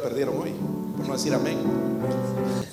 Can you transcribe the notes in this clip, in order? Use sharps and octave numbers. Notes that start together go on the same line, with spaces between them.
D#3 G3 C4 D#4
D3 F#3 A3
D3 F#3 A3
C3 E3 A3 C#4 F#4
C3 E3 A3 C#4 F#4
B2 G3 C4
B2 G3 C4